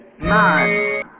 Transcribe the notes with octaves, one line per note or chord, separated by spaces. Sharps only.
D3 F3 D#4 D#5
G#4 C#5 C7 C#7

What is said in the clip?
معا